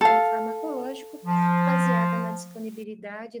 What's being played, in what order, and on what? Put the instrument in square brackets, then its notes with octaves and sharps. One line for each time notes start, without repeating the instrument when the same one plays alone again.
[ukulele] A4 F5
[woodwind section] F3